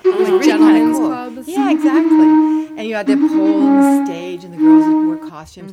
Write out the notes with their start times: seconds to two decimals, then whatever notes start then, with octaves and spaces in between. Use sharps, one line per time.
0.05 F#4
0.18 F#4
0.31 F#4
0.43 D#4
0.56 D#4
1.56 C#4
1.69 D#4
1.81 D#4
1.94 E4
2.07 D#4
3.07 C#4
3.20 D#4
3.32 D#4
3.45 D#4
3.58 C#4
4.58 D#4